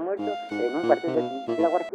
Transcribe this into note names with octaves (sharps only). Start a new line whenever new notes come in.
G#2 F5
G#2 F#5
A#2
C3
B2 F5
A#2 E5
A2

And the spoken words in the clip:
muerto en un cuartel de, de la Guardia